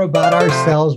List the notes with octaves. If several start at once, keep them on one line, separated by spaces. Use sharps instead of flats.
D5
F5
D5
A4
C3 F3 A3 C5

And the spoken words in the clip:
about ourselves